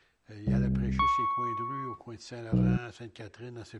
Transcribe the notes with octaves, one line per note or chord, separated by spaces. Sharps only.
C2
C#6
B1